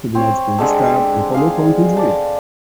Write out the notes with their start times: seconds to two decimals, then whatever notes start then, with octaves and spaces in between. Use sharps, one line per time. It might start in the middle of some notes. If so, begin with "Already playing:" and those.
0.15 C4 C#5
0.58 D3 G#3 G4 A4
1.34 G#4 F5
1.97 D5 A5